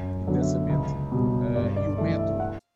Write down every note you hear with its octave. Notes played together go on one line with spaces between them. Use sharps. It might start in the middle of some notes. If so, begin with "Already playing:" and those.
Already playing: F#2
D3 F#3 B3 D4
E5
C#2
B2 G3
G2 D5
D5
E3 A3 E5
E5
F#5